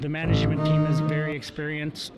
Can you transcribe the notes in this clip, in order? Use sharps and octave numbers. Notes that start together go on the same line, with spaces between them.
A1
D#3 D#4